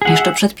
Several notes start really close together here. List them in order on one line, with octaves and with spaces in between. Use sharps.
G#4 F#5 E5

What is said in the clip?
jeszcze przed